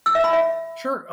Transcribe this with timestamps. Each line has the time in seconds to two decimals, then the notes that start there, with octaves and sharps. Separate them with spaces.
0.06 E6
0.15 E5
0.24 B5
0.33 E5